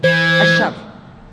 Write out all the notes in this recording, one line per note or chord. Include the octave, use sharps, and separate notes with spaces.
E3 C5 G#6